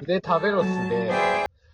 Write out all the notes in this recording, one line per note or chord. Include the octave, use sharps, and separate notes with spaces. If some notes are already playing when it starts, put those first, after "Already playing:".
A4
F#3 A5
G#4 B4 C5 D5 E5 G5